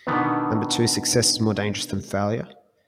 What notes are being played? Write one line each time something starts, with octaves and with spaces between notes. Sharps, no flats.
B2 D3 D#3 B3